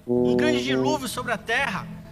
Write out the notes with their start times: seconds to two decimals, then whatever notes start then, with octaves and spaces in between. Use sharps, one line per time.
0.08 B2
0.67 C3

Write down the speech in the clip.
um grande dilúvio sobre a terra.